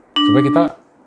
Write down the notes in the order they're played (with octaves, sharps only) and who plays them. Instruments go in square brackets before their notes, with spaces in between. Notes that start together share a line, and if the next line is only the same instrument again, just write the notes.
[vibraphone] D4